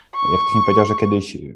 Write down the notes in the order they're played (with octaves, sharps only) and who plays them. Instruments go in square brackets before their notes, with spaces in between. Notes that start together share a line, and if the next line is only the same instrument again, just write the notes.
[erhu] C#6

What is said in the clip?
jak ktoś mi powiedział, że kiedyś,